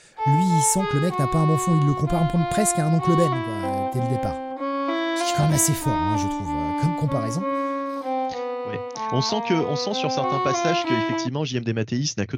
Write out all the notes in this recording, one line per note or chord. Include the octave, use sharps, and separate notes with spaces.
A4
A4
G#4
F#4
F4
F4
F#4
E4
C4
C4
C#4
E4
F4
E4
D#4
D4
D4
C#4
C#4
C4
B3
A3
A#3
B3
C4
F#4
F4
E4